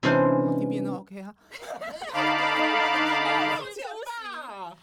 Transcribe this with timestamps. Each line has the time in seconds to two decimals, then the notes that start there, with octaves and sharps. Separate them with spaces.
0.03 C3 E3 G#3 C#4 D4 C5
2.14 D3 D#4 F5 A5 B5 D6